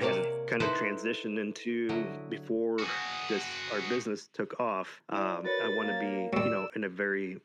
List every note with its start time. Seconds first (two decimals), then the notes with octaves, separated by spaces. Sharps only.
0.01 C3 A#3 C#5 D5 A5
0.60 D#4 E4 A4 B4 C5
1.89 D3 F#3 E4 D#5
2.79 F#4 G#4
5.11 E4 D5
5.44 F#4 A#4 B4 C#5 A6
5.81 A#3
6.33 F#3 G3 D5 E6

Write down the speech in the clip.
had to kind of transition into before this our business took off um, i want to be you know in a very